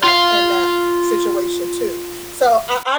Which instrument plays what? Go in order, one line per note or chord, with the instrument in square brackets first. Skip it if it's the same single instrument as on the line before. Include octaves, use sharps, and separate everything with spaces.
[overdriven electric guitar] F4 F5